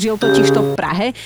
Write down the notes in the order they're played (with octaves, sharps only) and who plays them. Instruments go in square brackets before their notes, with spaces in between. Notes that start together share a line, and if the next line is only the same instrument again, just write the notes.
[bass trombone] C#3 [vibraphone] G4